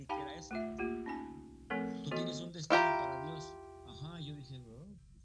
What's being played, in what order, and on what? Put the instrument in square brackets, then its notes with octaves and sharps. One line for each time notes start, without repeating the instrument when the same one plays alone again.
[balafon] D#4 G4 F5 G5 A5 B5
A3 F4 E5
A#3 F4 G4
C#4 D#4 G#5
F3 A3 C4 A4 A#4
E3 B3 F#4 A4 D#5
[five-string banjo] E4 F4 G4 A#5